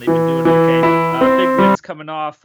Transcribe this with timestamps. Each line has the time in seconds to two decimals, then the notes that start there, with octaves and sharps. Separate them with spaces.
0.07 E3
0.45 E3
0.83 E4
1.21 C4
1.58 G3